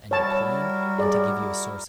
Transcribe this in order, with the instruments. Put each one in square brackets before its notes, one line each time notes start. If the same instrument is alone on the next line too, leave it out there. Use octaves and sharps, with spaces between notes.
[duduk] G3 [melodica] E4 F#4 A#4 [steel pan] C#5 A5
[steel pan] G#4 D5